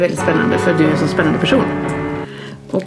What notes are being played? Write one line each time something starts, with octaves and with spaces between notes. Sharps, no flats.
G#2 F#3 B3 F#4 A4
G#2 F#3 B3 F#4 A4
A1 A2 F#3
A1 A2 F#3
G#1 F#2 D3
G#1 F#2 D3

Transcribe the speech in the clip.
väldigt spännande för du är en så spännande person. Och